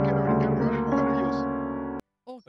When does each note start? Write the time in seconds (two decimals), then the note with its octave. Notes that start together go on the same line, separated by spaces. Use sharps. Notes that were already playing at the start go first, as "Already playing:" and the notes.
Already playing: D2 C#3 G3
0.27 D2
0.60 A#3
0.92 C#4